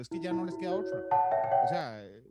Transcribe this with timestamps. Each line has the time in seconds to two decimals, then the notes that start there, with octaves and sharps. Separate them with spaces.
0.11 E4
0.31 E4
0.52 F#4
0.72 C#5
0.92 C#5
1.11 C#5 F#5 A5
1.31 C#5 E5 G5
1.44 G5
1.52 C#5 F#5